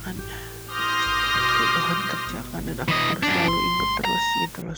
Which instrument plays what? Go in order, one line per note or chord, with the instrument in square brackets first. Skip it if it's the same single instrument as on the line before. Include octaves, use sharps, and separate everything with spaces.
[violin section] C6 D6 D#6 F6 G6 A#6
[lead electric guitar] E3 D#5
F#2 D4
C6
A#5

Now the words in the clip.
kan yang Tuhan kerjakan dan aku harus selalu ingat terus gitu loh